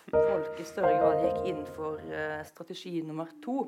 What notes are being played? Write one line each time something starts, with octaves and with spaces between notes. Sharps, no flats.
A#4 D#5
C5 F5
A#4 D#5
C5
A#4